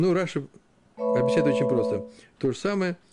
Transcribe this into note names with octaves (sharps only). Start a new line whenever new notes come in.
A3 B4 C#5 E5 B5 C#6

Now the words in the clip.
Ну, Раша объясняет очень просто. То же самое